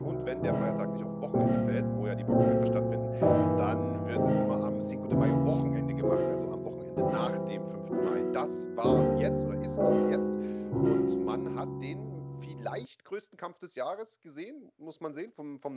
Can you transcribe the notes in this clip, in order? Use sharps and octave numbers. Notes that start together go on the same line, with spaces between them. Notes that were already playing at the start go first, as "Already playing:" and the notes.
Already playing: C2 C3 D#3 F#3
C3 E3 G#3
C2 A#2 G3 C4
C2 A#2 F#3 A3 C4
G2 E3 G3 A#3 D#4
C3 D#3 G#3 C4
D#2 C#3 E3
F#3 B3 E4 G#4 C5
E3 G3 C4
F#3 B3 E4
D#2 D3 G3 C4
G#3 C4 D#4 F#4 B4
C#2 C#3 F#3